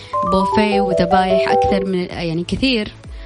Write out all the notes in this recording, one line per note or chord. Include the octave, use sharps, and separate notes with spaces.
D5 C6
D6
G4
B5
G4 A5
B4 G5
D5 E5
G4 F#5
G4 E5
B4 G5
G4